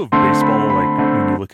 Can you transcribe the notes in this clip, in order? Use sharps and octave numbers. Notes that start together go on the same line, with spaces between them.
D3 A3 C4 C6
B5
B5
D3 A3 C4